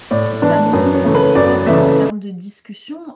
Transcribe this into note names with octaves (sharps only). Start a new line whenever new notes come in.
A2 D5
E3 B3 D4
F#2 B4
C#5
C#3 E3 A3
B4
F#2 D5
C#3 E3 A3 E5